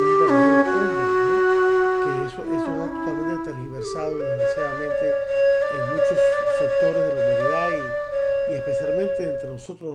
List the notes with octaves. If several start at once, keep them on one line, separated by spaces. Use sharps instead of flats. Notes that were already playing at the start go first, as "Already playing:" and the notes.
Already playing: G4
C#4
F#4
E4
C#4
E4
A4
G4
A4
C#5
C#5
D5
C#5
C#5
D5
C#5
C#5
D5
D5
C#5
C#5
C#5
C#5
D5
D5
C#5